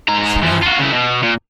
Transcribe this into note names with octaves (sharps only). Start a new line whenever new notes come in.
G#2 A#5
E3 F3
F4 F#4
C#3 E4
B2
A#2